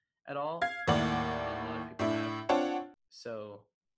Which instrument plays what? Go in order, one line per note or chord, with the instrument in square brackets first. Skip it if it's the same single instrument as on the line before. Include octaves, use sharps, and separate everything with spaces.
[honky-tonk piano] F5 G#6 C7
D#2 A2 A#3 D5 F#5 F#7
A2 D4 E4
C4 D4 F4 C#5 F#5 A5